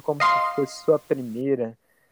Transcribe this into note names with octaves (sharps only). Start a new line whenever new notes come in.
D#5 F5 C6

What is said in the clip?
como se fosse sua primeira.